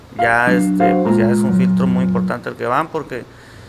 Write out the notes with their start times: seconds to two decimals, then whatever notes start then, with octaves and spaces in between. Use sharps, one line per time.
0.19 F5
0.47 F#3 D4
0.79 F#4 C5 F5
1.05 A#2 G#3 A#5
1.49 F#3